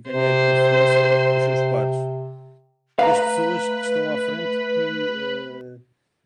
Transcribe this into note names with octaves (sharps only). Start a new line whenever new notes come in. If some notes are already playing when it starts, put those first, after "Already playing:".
C3 C5
A3 B4 F5 A#5